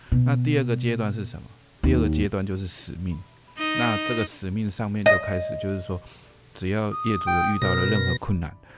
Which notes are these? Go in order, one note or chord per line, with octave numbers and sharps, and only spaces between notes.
B2
D#2
D#4 D#5
D#5
D#6
G5
B2 A#4 A#6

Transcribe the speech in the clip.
那第二个阶段是什么？第二个阶段就是使命。那这个使命上面就开始就是说，只要业主有遇到了任何困难，